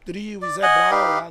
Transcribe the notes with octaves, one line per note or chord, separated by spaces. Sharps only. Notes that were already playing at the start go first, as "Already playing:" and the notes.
D5
D#5 F#5 G#5
D#4 G4 B4 F5